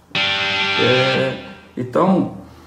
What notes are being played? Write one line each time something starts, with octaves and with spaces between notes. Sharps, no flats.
G3 D4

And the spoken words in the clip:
É, então,